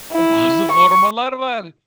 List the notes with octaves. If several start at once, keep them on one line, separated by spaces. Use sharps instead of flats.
E4
C#6